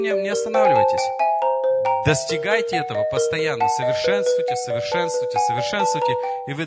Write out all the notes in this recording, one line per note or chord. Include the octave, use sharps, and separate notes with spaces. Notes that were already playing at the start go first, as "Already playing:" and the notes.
Already playing: G4
D5
A#4
C5 G5
G#5
C5 A5
G5
E5 G#5
C5 A#5
C5
G5 A#5
E5
A#4
A#4
F#5
D#5
A#4
A#4
F#5 A5
D#5
B4
B4
F#5
D5
B4 A5
B4
F#5 G#5
D5
B4 A5
B4 A#5
G5